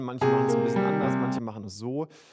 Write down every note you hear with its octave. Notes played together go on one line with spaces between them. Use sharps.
C3 G#4
A#3
G3
C3